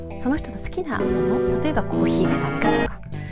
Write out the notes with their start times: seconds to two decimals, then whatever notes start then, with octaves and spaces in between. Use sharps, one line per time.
1.00 B2 G3
1.92 E2
2.24 C#3
2.63 G#1 A#3 D#4 G#4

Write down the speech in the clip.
その人の好きなもの例えばコーヒーがダメだとか